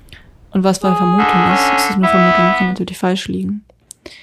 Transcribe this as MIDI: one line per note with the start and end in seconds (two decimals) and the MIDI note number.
0.83 1.48 68
1.19 1.92 50
1.49 1.85 61
2.03 2.69 59
2.03 2.57 64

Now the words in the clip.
Und was bei Vermutung ist, ist es nur Vermutung, kann natürlich falsch liegen.